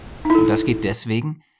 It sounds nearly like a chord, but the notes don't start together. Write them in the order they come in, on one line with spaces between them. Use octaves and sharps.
D#4 E4 A4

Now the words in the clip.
Und das geht deswegen,